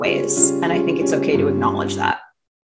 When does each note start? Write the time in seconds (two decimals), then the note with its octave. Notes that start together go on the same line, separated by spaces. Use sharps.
0.05 C#3 G3 C#4 F4
0.36 C#3 G3 C#4 F4
0.68 C#3 G3 C#4 F4
0.99 C#3 G3 C#4 F4
1.32 G2 G3 C#4 F4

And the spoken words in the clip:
ways. And I think it's okay to acknowledge that.